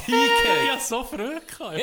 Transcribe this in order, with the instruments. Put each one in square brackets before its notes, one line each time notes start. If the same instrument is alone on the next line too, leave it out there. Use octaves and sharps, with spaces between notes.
[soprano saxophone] A#4 [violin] A#5